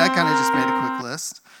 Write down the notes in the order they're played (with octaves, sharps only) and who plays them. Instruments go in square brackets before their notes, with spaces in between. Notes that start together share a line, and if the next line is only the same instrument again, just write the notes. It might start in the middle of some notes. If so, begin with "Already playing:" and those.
Already playing: [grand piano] C4
[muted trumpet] A#4
[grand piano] C4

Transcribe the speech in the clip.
I kind of just made a quick list.